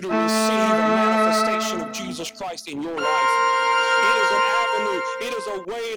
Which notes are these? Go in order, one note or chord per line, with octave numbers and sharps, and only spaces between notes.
A3 E5
A#4 C5 F6